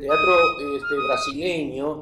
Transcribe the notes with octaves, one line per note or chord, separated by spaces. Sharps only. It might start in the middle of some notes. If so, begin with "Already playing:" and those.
D#6
F6
D#6